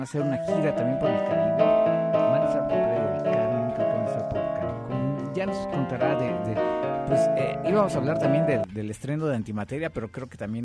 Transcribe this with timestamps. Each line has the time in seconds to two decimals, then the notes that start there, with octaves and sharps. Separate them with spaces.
0.20 E3
0.48 G3 B3 D#4
0.76 E3
1.03 G3 B3 D#4
1.31 E3
1.59 A3 C4 D#4
1.86 E3
2.13 A3 C4 D#4
2.42 D3
2.69 F#3 A3 C#4
2.96 D3
3.24 F#3 A3 C#4
3.52 C#3
3.79 E3 G#3 C#4
4.06 C#3
4.35 E3 G#3 C#4
4.62 A#2
4.90 G3 C4
5.18 A#2
5.45 G3 C4
5.72 F3
6.01 A#3 D#4 F#4
6.27 F3
6.55 A#3 D#4 F#4
6.83 C#3
7.10 E3 A3
7.39 C#3
7.66 E3 A3
7.93 A2
8.21 E3 G3 A#3
8.48 A2